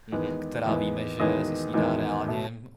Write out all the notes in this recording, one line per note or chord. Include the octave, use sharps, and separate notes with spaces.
E2 D#3 G#3 B3
E2 D#3 G#3 B3
E2 D#3 G#3 B3 B4 D#5
E2 D#3 G#3 B3
B2 A3